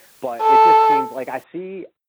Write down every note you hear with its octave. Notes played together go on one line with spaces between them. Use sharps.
A4